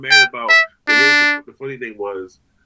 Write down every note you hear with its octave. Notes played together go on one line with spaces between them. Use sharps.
G5
E5
D4